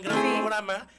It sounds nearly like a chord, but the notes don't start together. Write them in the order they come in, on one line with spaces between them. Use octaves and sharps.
E4 A3 C4 G#4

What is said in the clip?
gran programa